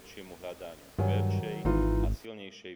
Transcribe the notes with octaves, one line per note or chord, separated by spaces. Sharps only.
G2 D#3 F#3 G#5
G#1 E3 D#4 F4